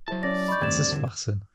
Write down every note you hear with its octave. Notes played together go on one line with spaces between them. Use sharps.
F#3 E4 C5 A5
C#4 E4 C#5 D5 A#6
D#5 B5 C#6 G6
G2 D#3 A3 C4 G#6 E7
D3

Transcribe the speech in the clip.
Das ist, das ist Schwachsinn.